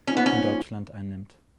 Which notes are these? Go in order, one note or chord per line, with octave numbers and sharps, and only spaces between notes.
F3 A#3 C#4 D#4
B3
C#4